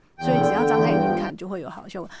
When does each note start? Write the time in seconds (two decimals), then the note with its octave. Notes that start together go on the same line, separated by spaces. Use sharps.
0.18 E2 G5
0.36 D3
0.53 D3
0.71 E2
0.88 G2
1.05 F3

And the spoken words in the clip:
所以只要张开眼睛看，就会有好效果。